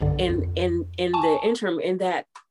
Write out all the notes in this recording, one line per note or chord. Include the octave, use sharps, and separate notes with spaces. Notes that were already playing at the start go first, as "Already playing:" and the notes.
B1 G2 D3
F2
G#5 A5 C#6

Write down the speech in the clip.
in in in the interim, in that